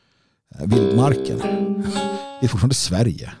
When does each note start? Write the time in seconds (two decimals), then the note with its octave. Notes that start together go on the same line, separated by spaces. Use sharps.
0.72 C2
1.42 G3 G#3 G4
1.96 C#4 C#6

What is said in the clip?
eh, vildmarken. Det är fortfarande Sverige.